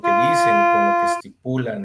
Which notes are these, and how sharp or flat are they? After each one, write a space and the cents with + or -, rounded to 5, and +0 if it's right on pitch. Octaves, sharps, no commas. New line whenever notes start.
F4 -15